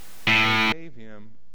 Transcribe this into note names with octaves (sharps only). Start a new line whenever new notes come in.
A2